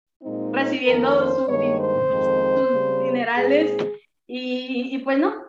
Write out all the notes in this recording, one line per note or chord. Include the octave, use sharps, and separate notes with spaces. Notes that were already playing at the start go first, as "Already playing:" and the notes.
A#2 G#3 C4 D#4
F2 D#3 A#3 A#4
C5
G2 D#3 G#3 C#5
C5
F2 D#3 G#3 C4
C#3 G3 C4
A#2 G#3 C4 G#4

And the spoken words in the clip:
recibiendo su, sus dinerales y, y, pues no,